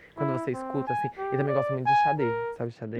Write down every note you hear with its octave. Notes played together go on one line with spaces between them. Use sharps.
E4
C4
G#5
G4
D5
G#5
A#4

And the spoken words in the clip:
Quando você escuta, assim. E também gosto muito de Xadê, sabe Xadê?